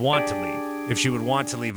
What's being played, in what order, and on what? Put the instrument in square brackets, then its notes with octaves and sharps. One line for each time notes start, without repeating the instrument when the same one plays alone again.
[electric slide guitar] D4 G4 G#4 D5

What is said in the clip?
want to leave, if she would want to leave